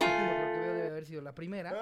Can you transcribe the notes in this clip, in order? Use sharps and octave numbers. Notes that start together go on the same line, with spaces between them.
A3 F4 G#5